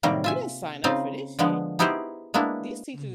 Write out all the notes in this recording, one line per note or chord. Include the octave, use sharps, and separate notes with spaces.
A2 C3 D#3 F#3 G3 A#3
F4 E5 G#5
C#3 C4 D#4 F4 C5 F5
D3 F3 G#3 B3
B3 D#4 E4 G4 G#4 C5
G#3 A#3 B3 D4 E4